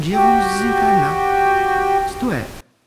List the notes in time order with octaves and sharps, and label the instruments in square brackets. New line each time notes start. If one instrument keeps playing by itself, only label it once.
[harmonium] F#4 G4 G5